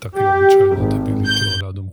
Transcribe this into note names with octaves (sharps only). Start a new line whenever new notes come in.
G4
G#1
G6